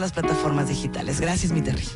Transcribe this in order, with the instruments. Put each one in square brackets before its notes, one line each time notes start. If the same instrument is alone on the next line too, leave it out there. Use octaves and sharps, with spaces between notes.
[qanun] D#4 F#4 G#4
[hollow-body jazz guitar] F#3
G#3 C#4 F4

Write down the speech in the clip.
las plataformas digitales. Gracias mi Terry.